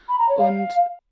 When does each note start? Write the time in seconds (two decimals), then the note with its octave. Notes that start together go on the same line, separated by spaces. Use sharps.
0.08 B5
0.18 A#5
0.28 C#5
0.38 F5